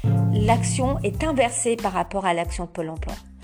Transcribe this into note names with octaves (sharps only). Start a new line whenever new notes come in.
A2 C#3 F3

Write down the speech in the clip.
l'action est inversée par rapport à l'action de Pôle emploi.